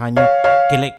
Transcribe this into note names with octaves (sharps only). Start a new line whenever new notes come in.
C#5 F5
C#5 F5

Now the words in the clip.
años que le,